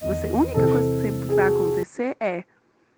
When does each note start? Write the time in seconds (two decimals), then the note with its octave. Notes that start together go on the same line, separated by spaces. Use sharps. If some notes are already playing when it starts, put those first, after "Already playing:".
Already playing: E2 D#3 D#5
0.54 C3 E3 C4 A4
1.29 G#4
1.38 F#4